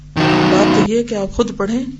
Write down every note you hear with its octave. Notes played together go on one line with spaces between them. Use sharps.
D#3 F#3